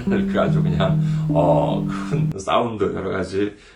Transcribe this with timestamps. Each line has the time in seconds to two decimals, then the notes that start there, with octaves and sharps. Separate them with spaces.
0.07 G3
0.48 D#3
0.89 D#3
1.30 D4
1.72 G3
2.13 D#3